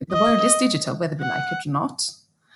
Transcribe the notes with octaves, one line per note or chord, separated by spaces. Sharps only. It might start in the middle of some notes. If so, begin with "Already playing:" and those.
D#5
F#5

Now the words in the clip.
the world is digital, whether we like it or not.